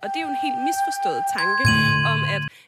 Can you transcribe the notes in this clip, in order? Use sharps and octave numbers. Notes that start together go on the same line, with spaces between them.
G5
C6 G#6
A2 D3 A3 G#6 D#7 F#7